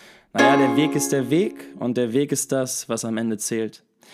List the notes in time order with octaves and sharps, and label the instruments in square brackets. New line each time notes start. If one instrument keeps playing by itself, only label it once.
[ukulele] C#4 F4 G#4 C#5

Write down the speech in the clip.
Naja, der Weg ist der Weg und der Weg ist das, was am Ende zählt.